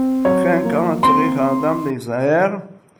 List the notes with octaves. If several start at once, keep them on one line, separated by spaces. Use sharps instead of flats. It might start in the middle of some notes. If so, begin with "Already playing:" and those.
Already playing: C4
F#3 C#5
A#3
C4 C6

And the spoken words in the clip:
לכן כמה צריך האדם להיזהר